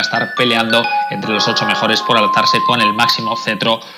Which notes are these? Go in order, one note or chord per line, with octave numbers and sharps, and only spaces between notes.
F#6
A6
D6
C#5
F#6
G#5
G#3 C4 F#4 D5 G#5
C6